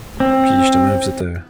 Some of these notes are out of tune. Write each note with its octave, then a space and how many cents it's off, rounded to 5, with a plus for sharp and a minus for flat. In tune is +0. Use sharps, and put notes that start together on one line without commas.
C4 +20